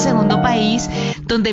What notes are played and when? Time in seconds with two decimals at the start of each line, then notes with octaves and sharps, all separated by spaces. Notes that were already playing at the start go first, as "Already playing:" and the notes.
Already playing: D3 F#3 A#3 D#4 A5
0.30 F#5
0.37 F5
0.93 D3 G3 A#3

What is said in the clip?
segundo país donde